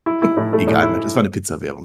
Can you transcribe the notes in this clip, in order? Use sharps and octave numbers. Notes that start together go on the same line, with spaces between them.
E4
E4
A2
A3
A2
E4